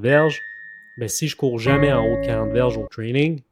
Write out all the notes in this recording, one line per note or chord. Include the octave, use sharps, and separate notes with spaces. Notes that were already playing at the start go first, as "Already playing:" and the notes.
A6 A#6
G#1 C#4 C#5 C#6 A#6 C7